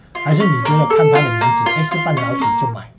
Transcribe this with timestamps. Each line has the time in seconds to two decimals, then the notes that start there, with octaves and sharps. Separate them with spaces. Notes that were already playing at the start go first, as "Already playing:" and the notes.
0.15 F4
0.40 C#4
0.65 A#3
0.90 A4
1.15 F4
1.41 A#3
1.66 F4
1.91 F4
2.17 C#4
2.41 A#3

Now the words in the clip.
还是你觉得看它的名字，哎，是半导体就买？